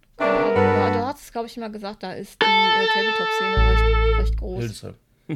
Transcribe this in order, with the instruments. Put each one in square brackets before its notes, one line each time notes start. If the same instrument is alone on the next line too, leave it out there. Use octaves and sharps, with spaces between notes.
[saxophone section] C3 C#4 D4 [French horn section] B3 G#4 A#4 [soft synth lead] E5
[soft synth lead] G2 [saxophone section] F#4 A4 B4
[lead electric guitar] A4
[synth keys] A1